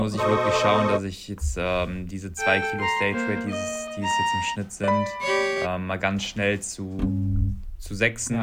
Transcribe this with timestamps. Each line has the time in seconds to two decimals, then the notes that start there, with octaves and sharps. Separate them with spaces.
0.18 B2 A4 C5 D#5 C#6 D#6
2.39 A4 G5
2.79 A#5 C6
3.11 A#3 C5
3.49 D#5
4.02 A#5
4.84 D5 B5
5.22 G4 C#5
6.99 G2 C#4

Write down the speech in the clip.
muss ich wirklich schauen, dass ich jetzt ähm, diese 2 Kilo Stage Rate, dieses, die es jetzt im Schnitt sind, ähm, mal ganz schnell zu, zu Sechsen ja.